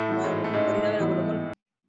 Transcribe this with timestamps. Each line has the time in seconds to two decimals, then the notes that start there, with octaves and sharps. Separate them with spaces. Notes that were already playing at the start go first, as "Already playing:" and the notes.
Already playing: A2 A3
0.09 E3 G3 B3 E4
0.24 G#2 G#3
0.44 A3
0.53 G#2 C#3 G#3
1.00 E3 G3 B3 E4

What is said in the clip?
por, por ir a ver a Colo Colo.